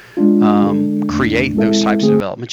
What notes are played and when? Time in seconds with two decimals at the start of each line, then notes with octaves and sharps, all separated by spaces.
0.17 G#3 D4 F4
0.63 D3 G#3 D4 A4
1.09 E2 D3 A3 D4
1.55 G#3 C4 E4 A4 E5
2.01 D3 A3 C4 G#4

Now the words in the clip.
um, create those types of developments.